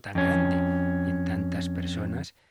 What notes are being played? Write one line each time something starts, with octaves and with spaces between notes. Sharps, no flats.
F2 C#4